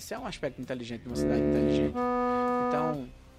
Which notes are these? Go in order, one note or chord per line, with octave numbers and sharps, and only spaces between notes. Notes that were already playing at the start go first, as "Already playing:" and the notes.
D2
B3